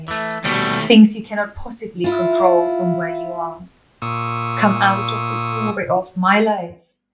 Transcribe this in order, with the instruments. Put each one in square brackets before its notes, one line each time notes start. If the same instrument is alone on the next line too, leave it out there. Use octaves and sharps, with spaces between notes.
[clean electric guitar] E3 A3
[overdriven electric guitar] D#2 A3 [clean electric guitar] B2 G3
[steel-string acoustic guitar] E4 F4
[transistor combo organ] A#2 C#6 D#6 E6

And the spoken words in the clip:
yet, things you cannot possibly control from where you are. Come out of the story of my life